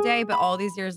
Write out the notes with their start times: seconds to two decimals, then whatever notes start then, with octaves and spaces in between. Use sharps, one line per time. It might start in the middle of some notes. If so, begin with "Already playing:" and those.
Already playing: G#4
0.32 B5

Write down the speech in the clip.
day, but all these years